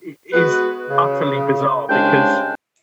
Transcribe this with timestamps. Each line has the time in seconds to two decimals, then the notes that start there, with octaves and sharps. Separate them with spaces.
0.33 G#3 B3 F#4 B4
0.90 C#3
1.89 C2 C#3 G#3 C#4 D4 G5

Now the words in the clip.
is utterly bizarre because,